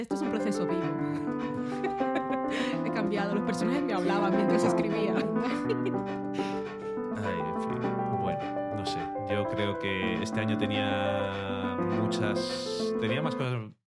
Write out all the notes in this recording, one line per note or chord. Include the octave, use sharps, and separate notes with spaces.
G3
D4
C5
A4
E4
D3
D3
D3
B3
B3
B3
G4
G4
C4
C4
C4
D4
B3
E3
F4
F3
F3
B3
F4
F3
F3
D4
F3
E4
C4
F3
E4
E3
A3
A3
E3
B3
D4
B2
B3
G3
D4
D4
G3
A4
A4
A4
B3
A3
B4
G4
A3
B2
G3
G4
G4
D5
D4
D5
D4
G4
G4
C5
C5
E4
B4
B4
B4
A2
A2
A2
D4
C4
C4
C4
D5
B4
B4
B3
B3
F3
A2
F4
B3
C5
C5
A4
A3
B3
C5
B3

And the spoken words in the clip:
esto es un proceso vivo. He cambiado. Los personajes me hablaban mientras escribía. Ay, en fin. Bueno, no sé. Yo creo que este año tenía muchas. Tenía más cosas.